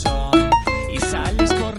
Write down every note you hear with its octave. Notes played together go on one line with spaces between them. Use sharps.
G#5
E4
A#5
C5
F#4
E4
F#4